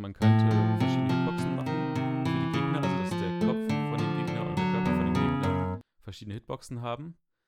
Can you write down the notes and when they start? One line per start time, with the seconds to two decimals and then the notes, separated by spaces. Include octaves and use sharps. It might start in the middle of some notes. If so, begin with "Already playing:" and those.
0.22 A2
0.51 F3
0.80 C3
1.09 F3
1.38 C3
1.66 D#3
1.95 C3
2.25 E3
2.53 C#3
2.83 F#3
3.11 F3
3.41 A3
3.69 D3
3.98 F3
4.27 D3
4.57 F#3
4.86 E2
5.15 C#3
5.43 F#2